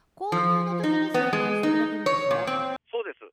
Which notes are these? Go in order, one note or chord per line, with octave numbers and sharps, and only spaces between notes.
F3
D#4
B3
G#3
D#4
C#5
A#2
C4